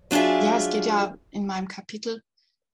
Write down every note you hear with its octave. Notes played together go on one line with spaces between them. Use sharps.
F#3 D4 F4 G#4 E5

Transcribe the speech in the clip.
ja, es geht ja in meinem Kapitel